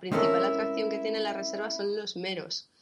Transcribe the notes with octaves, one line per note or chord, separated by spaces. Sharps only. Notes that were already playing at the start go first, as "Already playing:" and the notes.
G#3 C4 C#4 E4 A4 A#4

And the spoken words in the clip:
principal atracción que tiene la reserva son los meros.